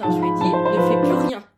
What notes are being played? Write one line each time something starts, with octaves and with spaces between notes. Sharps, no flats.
G#2 F3 A5
B5
G#2 F3 A5
C5
C5
G#2 F3 B4
B4
D4
C4